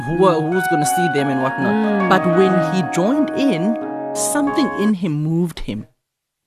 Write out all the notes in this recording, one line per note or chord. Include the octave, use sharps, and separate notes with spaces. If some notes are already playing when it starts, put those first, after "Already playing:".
Already playing: G#5
F#3
F#3 F#5
C#4 F#5
A#3 G#5
A#5
C#4
G#5
A#3 D#5
C#5
D#3 D#5
D#5
F#5
D#4 D#5
F#3
D#4
D#4
C#3
G#3
G#3 C#5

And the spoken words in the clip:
who are, who's going to see them and whatnot. but when he joined in, something in him moved him,